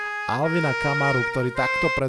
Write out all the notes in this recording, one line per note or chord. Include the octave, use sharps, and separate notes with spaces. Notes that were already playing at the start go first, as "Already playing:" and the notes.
Already playing: G#4
A#4
C5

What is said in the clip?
Alvina Kamaru, ktorý takto pred